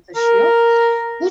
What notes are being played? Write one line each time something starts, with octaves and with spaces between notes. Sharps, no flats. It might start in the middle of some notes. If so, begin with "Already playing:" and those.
A#4